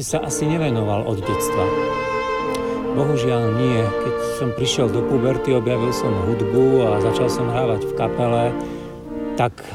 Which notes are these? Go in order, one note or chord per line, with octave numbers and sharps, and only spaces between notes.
D#3 A3 D4 F4 A4
D#3 A#3 D4 A4 C5
D#3 A3 C4
A#4 D5
F3 A#3 D4
D3 F3 A#3 D4 G4 A#4
F4 A4
D3 G3 A#3 A4 C5
G4 A#4
F3 A#3 D4
G4 A#4
F3 A#3 D4
A#3 D4 D#4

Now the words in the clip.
sa asi nevenoval od detstva. Bohužiaľ nie. Keď som prišiel do puberty, objavil som hudbu a začal som hrávať v kapele, tak